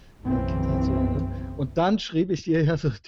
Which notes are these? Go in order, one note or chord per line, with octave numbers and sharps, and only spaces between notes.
F#1 B1 E2 C#3 E3 C4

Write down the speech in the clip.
äh, Kindheit zu erinnern. Und dann schrieb ich dir ja so,